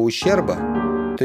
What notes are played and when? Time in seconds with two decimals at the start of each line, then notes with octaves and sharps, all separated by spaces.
0.22 D2 G#4
0.40 D3
0.56 A#3 G#4
0.74 F#3 G4